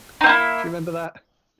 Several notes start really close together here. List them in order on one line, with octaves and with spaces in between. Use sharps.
D#4 C4 A#3 E4